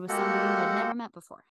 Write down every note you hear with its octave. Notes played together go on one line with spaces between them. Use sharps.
G#3 A#3 F#4 G4 A4 F#5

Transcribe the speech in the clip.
with someone you had never met before.